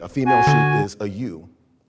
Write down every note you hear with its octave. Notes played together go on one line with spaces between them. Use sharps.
F#4 G#5
D3